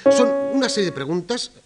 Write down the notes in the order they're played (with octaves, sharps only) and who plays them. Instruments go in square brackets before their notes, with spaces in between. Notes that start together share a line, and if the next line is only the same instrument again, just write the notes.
[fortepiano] C#4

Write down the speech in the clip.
Son una serie de preguntas